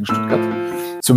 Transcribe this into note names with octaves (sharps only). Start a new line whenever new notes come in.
A2 E6
F3
F3
F3